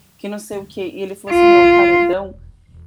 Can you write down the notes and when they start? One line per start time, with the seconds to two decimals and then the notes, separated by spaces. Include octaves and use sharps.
1.31 F4